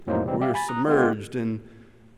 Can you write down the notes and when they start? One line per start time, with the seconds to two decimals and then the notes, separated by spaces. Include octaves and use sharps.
0.07 F2 A2 F#3 A#3 D#4 C5
0.23 C3 E3 G3 G#3 C4
0.40 G3 G4 E5 F5
0.54 G#5 B5 A6
0.68 A#5 D#6 F#6
0.87 G#3 B3 D4 F4 G4 A4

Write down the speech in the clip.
where we are submerged in